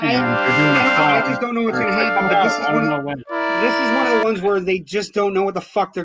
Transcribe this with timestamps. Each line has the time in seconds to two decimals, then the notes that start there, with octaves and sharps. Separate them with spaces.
0.14 G3 D4 G4 C5 F5
1.71 D4 A4 D5 F5
3.26 E4 A#4 D5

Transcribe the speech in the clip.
I, and they're doing it. I don't know. I just don't know what's going to happen. But this is I one don't of know when. this is one of the ones where they just don't know what the fuck they're